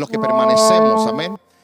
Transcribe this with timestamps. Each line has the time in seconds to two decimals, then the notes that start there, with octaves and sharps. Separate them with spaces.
0.10 A3